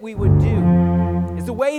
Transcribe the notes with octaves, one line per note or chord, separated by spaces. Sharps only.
G1 D2
F2 F3